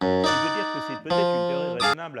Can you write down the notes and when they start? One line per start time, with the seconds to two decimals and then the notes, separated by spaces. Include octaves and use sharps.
0.02 F#2
0.24 D#4 D5 F#5
1.10 F3
1.80 G#4 F5 A5 D6 D#6